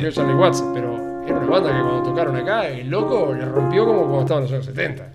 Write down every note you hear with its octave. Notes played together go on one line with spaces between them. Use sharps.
C#4 F4
C#4 F4
D#4 G4
F4 G#4
D#4 G4
F4 G#4
D#4 G4